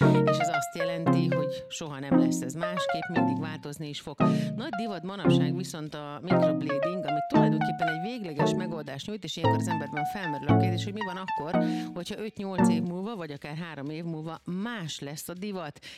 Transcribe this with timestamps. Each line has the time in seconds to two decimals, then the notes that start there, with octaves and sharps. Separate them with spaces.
0.01 C#3 F#3 A3 D#4 A#4
0.15 A#4
0.27 D#5
0.40 F5
0.54 F5
0.80 C#5
1.06 C#3 F3 C4 F4 C5
1.32 C5
2.11 F3 C4 D#4
2.63 D#5
2.77 C#5
2.89 F5
3.02 F#5
3.16 A#2 F#3 C4 F4 A5
4.20 C3 D#3 F#3 A3 D#5
4.73 F5
5.25 C#3 F3 C4 F4
6.30 C3 F3 C4 D#4 F5
6.42 D#5
6.69 C#5
6.83 D#5
7.08 F5
7.34 D#3 A3 D#4 A5
7.61 F#5
7.82 F5
7.88 F#5
8.39 D#3 F#3 A3 A5
9.44 A2 A3 C4 A#5
9.71 A5
9.97 F#5
10.23 A5
10.49 A2 F3 A3 C#4 F#5
11.01 A#5
11.28 A5
11.54 F3 A#3 D#4 F#5
12.58 A#2 F#3 A#3 A5